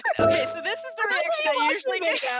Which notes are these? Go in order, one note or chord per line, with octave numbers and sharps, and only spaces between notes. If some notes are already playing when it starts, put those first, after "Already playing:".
E5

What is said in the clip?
okay, so this is the reaction I usually get.